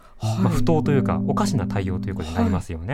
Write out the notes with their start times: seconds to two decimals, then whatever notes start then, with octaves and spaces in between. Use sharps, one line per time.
0.23 A2
0.54 B3
0.85 G3